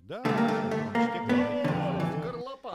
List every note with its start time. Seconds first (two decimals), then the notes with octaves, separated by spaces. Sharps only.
0.25 D3 A3
0.29 G2
0.37 A#3
0.48 A3
0.71 A3
0.95 A#3
1.29 B3
1.64 F2 D3
2.00 E3